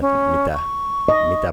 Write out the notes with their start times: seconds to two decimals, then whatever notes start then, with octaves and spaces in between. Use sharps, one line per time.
0.01 C#4
0.54 C#6
1.08 D#5